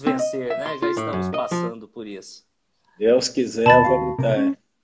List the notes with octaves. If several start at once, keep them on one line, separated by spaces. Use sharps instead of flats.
C4
D#5
E5
C6
F4
A2
F#2
D#5
F3
D#2 B2 A5 B5 A6
D#2 F#4 F5
B1 C3 A#4
C#4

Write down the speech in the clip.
vencer, né? Já estamos passando por isso. Deus quiser, vamos estar